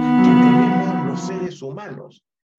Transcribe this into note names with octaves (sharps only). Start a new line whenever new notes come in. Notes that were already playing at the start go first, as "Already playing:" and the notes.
Already playing: D#3 B3
F#3
F3